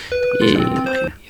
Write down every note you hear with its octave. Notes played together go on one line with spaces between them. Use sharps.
B4
F4
C4
C5